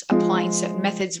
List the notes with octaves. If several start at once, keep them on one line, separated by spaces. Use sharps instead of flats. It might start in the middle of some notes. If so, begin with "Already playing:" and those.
F3 G#3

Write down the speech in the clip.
applying certain methods,